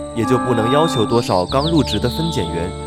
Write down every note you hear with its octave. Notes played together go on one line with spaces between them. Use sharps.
C4 G#5 D6